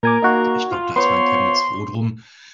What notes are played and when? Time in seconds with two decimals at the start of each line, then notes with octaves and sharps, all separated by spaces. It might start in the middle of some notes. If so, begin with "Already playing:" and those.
0.03 A#2 A#4 G#5 D6
0.22 A#3 D#4 F#4
0.71 F4
0.96 B3 F4 C5 C#5 C6